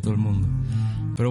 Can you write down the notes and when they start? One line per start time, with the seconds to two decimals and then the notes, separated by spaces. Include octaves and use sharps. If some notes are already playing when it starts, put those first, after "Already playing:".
0.03 B2 F3 A3
0.30 G1 C3
0.68 A2
0.94 A1 D#3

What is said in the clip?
todo el mundo. Pero